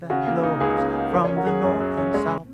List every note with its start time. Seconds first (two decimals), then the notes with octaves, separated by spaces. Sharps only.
0.10 C#3 F#4
0.27 A#3
0.43 D#4
0.60 C#2 G#4
0.78 C#3
0.95 A#3
1.12 F#3 A#4
1.24 C#5
1.29 C#4
1.37 F#4 A#4
1.47 G#4
1.64 F#2
1.80 F#3
1.98 C#4
2.14 G#3 G#4 C#5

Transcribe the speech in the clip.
that blows from the north and south